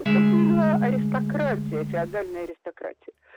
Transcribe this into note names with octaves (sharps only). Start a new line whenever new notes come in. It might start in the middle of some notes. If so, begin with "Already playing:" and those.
D2 G#3 G#4 E5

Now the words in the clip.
это была аристократия, феодальная аристократия.